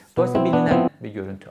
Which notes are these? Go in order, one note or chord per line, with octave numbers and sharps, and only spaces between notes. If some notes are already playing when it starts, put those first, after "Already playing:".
B2 B3
C4 E4
B3 D4
F3 B3 C4 E4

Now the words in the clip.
Dolayısıyla bilinen bir görüntü.